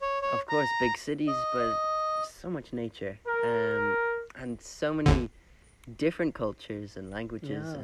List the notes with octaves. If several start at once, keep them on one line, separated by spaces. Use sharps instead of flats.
C#5
C#5
A#5
D#5
A#4
G1 D#2 D3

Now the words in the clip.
of course big cities but so much nature um, and so many different cultures and languages Yeah.